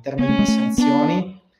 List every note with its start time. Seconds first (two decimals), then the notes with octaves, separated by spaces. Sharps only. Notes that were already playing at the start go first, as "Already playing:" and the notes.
0.18 B3 C#4
0.29 A3
0.39 G#3
0.48 A3
0.78 B3 D4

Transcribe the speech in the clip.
termini di sanzioni,